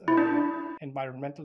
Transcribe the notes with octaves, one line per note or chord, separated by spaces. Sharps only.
E4
D4